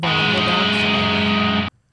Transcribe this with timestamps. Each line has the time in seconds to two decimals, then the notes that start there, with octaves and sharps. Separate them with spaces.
0.03 F#2 G#3